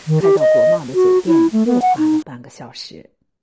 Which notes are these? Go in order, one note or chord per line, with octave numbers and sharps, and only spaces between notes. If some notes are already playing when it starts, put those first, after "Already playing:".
D#3
G4
D#5
F#4
E4
A3
B3
F#5
D#4